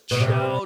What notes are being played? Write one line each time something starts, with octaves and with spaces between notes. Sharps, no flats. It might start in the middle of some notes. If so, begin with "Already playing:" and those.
B2
C3